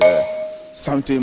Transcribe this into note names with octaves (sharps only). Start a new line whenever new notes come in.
D#5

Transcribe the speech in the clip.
uh, something